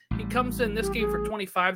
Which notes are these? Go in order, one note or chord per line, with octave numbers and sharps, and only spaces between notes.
A1 A2 G3
G4
G#4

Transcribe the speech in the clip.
He comes in this game for 25.